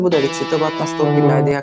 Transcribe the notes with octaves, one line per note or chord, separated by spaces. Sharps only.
E3
D3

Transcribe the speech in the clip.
bude licitovat, nastoupí média,